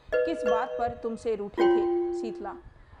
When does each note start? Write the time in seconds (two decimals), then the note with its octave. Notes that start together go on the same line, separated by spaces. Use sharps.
0.13 B4 D#5
0.46 B4 D#5 C#6
1.58 F4 F#4 C#5 G5 C6